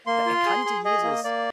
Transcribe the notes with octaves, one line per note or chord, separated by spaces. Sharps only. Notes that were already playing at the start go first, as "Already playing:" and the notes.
A#3 C6
F4
G#4
G#4
G#4 D#5
A#3
A#3 D5